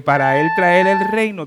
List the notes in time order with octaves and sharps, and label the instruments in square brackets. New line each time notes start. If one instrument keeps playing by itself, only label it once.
[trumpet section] A5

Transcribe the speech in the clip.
para Él traer el reino